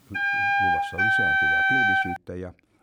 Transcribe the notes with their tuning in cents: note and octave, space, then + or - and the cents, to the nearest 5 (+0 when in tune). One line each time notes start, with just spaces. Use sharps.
G5 +40
G5 -20